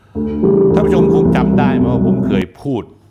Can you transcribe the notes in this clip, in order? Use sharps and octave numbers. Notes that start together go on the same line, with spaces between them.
D2
C#3 E3 G3
D2
C#3 E3 G3
C2
B2 F#3
C2
B2 F#3